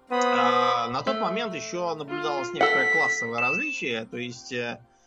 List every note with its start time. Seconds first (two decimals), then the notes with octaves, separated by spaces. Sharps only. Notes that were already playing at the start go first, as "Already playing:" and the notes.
0.12 B3 C5 B5 D#6
1.07 A3
2.09 F4
2.61 A4 F#5 B6
3.38 E7